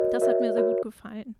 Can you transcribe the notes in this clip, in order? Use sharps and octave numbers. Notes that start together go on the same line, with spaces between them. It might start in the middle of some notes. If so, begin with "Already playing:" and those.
Already playing: F#4 A#4 C#5 D#5
F#4 A#4 C#5 E5
F#4 A#4 C#5